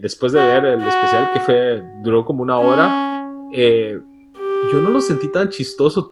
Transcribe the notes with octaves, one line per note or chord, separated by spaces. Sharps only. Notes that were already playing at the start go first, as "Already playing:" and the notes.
F#4
F#4
C#4
G4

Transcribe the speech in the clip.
después de ver el especial que fue, duró como una hora, eh, yo no lo sentí tan chistoso